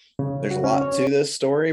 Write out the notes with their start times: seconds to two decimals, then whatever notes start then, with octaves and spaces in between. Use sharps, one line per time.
0.19 C#3
0.51 F#4
0.64 C#4
0.81 C#5